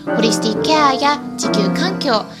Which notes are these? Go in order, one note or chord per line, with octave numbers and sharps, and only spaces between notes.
F3 D4 D#4 G4 C#5 F#6
D3 A3 A#3
F5
B3
F3 A#3 B3 C#4 E4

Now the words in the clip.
ホリスティックケアや地球環境、